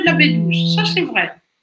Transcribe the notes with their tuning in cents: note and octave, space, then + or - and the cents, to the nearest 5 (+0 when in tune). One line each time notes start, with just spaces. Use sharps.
E3 +35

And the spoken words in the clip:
de la B12. Ça, c'est vrai.